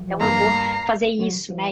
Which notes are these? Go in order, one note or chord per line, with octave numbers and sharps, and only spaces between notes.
G2 A#3 A#5 C7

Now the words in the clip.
então eu vou fazer isso, né?